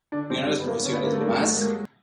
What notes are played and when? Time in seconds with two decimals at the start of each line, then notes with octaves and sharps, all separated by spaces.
0.12 D3 D4
0.30 G2 C4
0.49 G2
0.60 B3
0.67 F#3 A#3
0.76 B3
0.85 D3 C#4
0.93 B3
1.03 G2 A#3
1.12 A3
1.21 G2 A#3
1.30 A3
1.39 F#3
1.57 G#3 A#3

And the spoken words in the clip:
Y una de las profesiones más